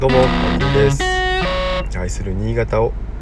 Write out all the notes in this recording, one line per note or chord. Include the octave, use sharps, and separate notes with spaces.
F3 B3
C#3
F#4
F3 C#5